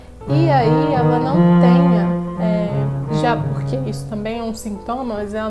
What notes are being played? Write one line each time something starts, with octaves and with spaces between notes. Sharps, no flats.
C#3
D#3
D#3
F3
F3
C#3
D#3
C#3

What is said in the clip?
E aí ela não tenha, é, já porque isso também é um sintoma, mas ela